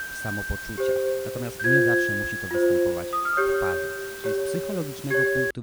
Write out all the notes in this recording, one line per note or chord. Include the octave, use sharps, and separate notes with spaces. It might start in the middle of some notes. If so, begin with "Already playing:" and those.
Already playing: G6
G4 C5
G6
F4 C5 G#6
F4 C5
D#6
F6
G4 C#5 G6
G4 C#5
G4 C#5 G#6